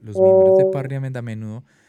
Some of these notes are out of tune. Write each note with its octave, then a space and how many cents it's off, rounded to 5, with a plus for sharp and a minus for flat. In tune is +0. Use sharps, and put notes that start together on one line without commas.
F#3 +45